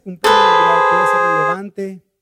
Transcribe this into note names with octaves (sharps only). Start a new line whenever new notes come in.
G#4 A4 B4 C5